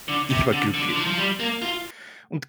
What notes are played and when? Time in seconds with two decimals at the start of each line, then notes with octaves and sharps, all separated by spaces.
0.08 D3
0.30 C3
0.52 D3
0.74 D3
0.89 D3
0.96 F3
1.07 F3
1.17 G3
1.39 A#3
1.62 F4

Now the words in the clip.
ich war glücklich. Und